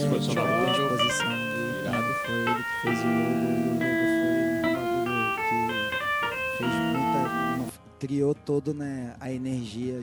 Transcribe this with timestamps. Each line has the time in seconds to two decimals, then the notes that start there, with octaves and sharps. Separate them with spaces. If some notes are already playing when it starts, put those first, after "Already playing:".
Already playing: D3 G3 A#3
0.37 D5
0.68 D5
0.99 D5
1.10 C5
1.20 A#4
1.30 C5
1.93 D5
2.25 C5
2.47 A4
2.56 A#4
2.87 E3 A#3 G4
3.81 E4
4.64 E4
4.75 F4
5.06 G4
5.38 A4
5.69 C5
5.92 C5
6.00 D5
6.23 A#4
6.32 C5
6.63 E3 A#3 A#4
6.95 A4
7.25 G4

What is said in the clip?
É, exposição na Roosevelt. exposição ali. Irado. Então, foi ele que fez o logo e o logo foi um bagulho que fez muita. uma- criou todo né, a energia.